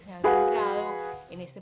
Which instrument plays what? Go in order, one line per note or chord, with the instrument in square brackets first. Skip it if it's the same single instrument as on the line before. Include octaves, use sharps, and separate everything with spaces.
[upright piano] F#4 G#4 B4 F5 F#5